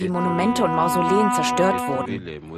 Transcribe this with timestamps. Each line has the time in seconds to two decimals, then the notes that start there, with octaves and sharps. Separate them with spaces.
0.14 B3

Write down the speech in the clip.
wie Monumente und Mausoleen zerstört wurden.